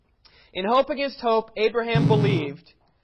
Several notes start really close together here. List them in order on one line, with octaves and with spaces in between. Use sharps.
D3 C#4 E3 B2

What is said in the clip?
In hope against hope, Abraham believed,